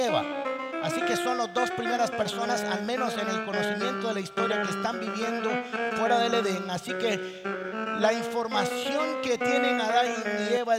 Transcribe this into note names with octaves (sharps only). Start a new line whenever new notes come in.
D#4
D4
C#4
C4
C4
E4
D#4
E4
F4
F4
F#4
F4
B3
C4
A#3
G#3
G3
G#3
A3
A#3
A3
G#3
G3
G3
G#3
G3
F#3
G3
A3
A#3
A3
B3
A3
A#3
A3
G#3
G3
G3
F#3
G3
F#3
F#3
A3
A3
A#3
C4
B3
B3
C#4
C4
B3
A#3
B3
A#3
A3
G#3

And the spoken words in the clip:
Eva. Así que son las dos primeras personas, al menos en el conocimiento de la historia, que están viviendo fuera del Edén. Así que la información que tienen Adán y Eva